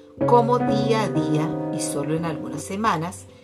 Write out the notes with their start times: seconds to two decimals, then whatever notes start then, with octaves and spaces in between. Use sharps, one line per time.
0.21 C#3 C#4
0.60 B3
0.67 C#3 C#4
1.15 D#3 D#4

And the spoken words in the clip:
cómo día a día y solo en algunas semanas